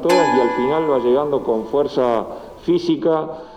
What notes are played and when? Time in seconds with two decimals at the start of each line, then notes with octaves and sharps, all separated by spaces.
0.09 D4 B4 G#5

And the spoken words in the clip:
todas y al final va llegando con fuerza física